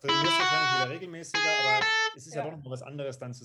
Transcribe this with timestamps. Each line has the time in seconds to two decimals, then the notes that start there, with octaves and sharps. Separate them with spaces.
0.09 E4
0.24 E4
0.40 F#4
1.35 G#4
1.82 A4